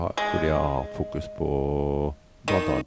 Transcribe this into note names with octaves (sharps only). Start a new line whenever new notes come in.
G#3
D#3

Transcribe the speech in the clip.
har, hvor de har hatt fokus på bl.a.